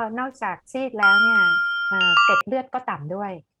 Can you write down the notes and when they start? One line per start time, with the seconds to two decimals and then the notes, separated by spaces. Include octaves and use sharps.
1.03 F6
1.36 F6
2.01 F7
2.17 D6